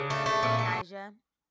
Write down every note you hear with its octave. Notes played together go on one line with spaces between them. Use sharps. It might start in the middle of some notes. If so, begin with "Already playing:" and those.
Already playing: C#3 D4
A3
A3
A#2
A3